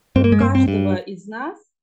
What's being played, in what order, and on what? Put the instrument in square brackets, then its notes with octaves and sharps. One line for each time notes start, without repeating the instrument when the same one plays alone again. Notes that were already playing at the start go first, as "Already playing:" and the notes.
[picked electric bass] G2 C4
A#3
G#3
G2 A#3
C4
G2